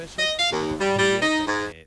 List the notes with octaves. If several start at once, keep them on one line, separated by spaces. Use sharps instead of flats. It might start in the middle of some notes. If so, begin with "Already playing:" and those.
D#5
F5
D#2
G3
G3
D#4
G#2